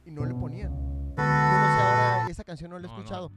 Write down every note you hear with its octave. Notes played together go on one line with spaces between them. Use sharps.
B2
C#2
D3 G#3 B3 F#4 A4 B4
A#2